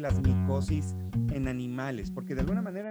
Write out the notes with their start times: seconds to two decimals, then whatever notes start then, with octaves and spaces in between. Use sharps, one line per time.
0.09 F#2
0.24 F#2
0.68 F#2
1.13 A#2
1.28 D#3
1.43 D#3
2.02 F#3
2.39 F3
2.47 F#3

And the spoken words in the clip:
las micosis en animales, porque de alguna manera